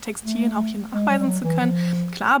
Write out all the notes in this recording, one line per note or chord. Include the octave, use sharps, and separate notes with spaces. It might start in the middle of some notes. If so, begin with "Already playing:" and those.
A3
G#3
G3
G3
F#3
E3
F3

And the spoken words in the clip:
Textilien auch hier nachweisen zu können. Klar,